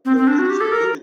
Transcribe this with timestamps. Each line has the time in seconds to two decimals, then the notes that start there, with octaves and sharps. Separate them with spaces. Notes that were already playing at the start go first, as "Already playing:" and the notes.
0.05 C4
0.17 C4
0.27 D4
0.39 F#4
0.50 G4
0.61 A4
0.72 A#4